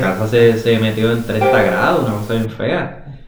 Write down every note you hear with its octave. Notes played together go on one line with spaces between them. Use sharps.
G4 A#4 C5 G5